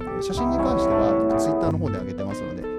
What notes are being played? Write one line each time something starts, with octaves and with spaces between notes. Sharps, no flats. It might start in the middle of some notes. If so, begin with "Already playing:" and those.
G4
D#3 B3 E4
E4 C#5 G#5 A5
A3 A5
E3 B3 G#4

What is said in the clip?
写真に関しては僕ツイッターの方で上げてますので、